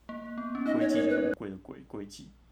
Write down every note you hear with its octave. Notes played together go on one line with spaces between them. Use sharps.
A#3
B3
C#4
D#4 D#5
C#5
A#4 C#5
B4